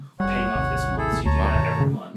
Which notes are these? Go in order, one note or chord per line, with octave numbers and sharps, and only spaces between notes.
F1 G3 C#5 F#5
A1 D#2 C3
E4 G#4 A4
D2 C#5 A5 A#5
G2 B2 D#3
C#3